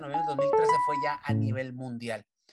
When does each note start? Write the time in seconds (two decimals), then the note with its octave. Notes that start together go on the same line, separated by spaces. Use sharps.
0.14 G#5
0.39 C#5
0.53 A4
0.69 B5
1.29 A2